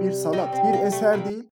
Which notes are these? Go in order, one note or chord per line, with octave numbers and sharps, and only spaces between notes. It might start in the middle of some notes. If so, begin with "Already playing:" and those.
Already playing: C3 G3
C3 D#4
G3
C4
A#3
A3
C3 G3 A#3